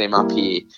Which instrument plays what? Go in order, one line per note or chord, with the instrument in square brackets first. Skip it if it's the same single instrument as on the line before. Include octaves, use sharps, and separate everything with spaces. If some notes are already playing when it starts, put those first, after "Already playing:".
[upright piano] G3 A#3 E4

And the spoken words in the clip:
him up here